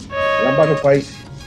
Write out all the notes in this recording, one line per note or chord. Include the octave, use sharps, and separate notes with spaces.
C#5 D#5